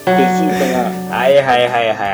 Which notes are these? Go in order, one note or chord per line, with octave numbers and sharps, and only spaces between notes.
F#3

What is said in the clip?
ベジータが、 はいはいはいはい。